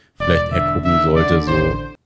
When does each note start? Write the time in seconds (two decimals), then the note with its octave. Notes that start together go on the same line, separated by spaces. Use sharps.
0.20 E1 D5
0.52 D3 E5
0.83 D3 E5
1.16 D3 D5
1.47 A1 C5